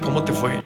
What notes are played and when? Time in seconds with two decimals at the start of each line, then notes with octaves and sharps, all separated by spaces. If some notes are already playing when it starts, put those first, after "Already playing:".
Already playing: G#2 E3 G3
0.12 G#2
0.31 E3 G3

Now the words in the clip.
¿Cómo te fue?